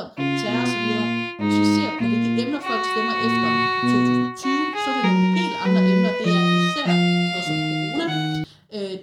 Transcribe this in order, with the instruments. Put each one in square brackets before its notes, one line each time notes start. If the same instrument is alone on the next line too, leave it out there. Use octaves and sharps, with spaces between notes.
[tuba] C#3 [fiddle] F4
[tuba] B2
A#2
[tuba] G#2 [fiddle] D#4
[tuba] A#2 [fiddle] F4
[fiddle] F#4
[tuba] A#2
B2
[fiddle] F#4
G#4
[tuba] F#3 [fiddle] A#4
[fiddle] A#4
[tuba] F#3 [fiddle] B4
[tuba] F3 [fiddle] D#5
[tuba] F3 [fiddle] F5
[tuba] D#3
[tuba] D#3 [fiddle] F#5